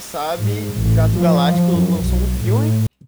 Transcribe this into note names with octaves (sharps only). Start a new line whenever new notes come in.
G#2
A1
F3
F#2
B1
A2